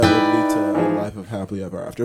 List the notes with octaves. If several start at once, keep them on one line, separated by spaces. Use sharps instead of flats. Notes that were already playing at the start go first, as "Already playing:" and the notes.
D#4 E4 G#4 B4 D5 G5
E3 F3 G#4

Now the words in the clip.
that would lead to a life of happily ever after.